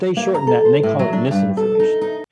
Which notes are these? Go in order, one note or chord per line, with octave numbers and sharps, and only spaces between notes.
A#3
A#5
A4
C5
A2
F#3
D4
G2
A4
D#4
D#4